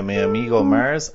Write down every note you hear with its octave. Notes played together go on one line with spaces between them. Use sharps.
A4
C#4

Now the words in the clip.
my amigo Mars